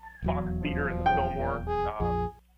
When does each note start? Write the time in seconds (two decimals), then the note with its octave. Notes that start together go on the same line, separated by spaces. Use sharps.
0.22 D#1 E2 F#3
0.62 F3
1.06 G5
1.38 A#2
1.67 G#4
2.00 A#1 F2 F3 G#4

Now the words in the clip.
Fox Theater and the Fillmore um,